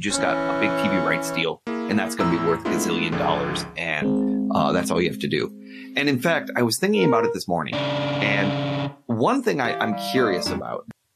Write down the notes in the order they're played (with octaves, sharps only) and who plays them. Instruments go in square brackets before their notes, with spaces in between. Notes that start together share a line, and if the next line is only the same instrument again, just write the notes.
[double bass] E3 C#4
[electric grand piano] A#3 E4 G#4
E2 A2 E4 A#5 E6
G#3 A3 B3 D4 E4 F4
G#1 C#2 D3 F3 G#4
[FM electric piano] G#3 C4
[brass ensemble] A#4
[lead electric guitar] C#3 D4
[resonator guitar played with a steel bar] E3 [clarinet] G4 [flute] F5
[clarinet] G3
[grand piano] A3 [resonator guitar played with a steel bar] C5 D5 D#5
[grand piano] F2 G3 [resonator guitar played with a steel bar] E3 F#3 D4